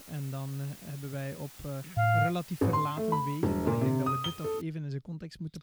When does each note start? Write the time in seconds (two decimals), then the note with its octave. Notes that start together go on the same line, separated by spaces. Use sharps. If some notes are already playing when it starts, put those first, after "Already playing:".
1.97 A2 F5
2.61 A1
2.73 C6
2.97 A3
3.12 B5
3.43 E1
3.67 A#2
3.81 C3
4.06 D#6
4.24 G7
4.44 A4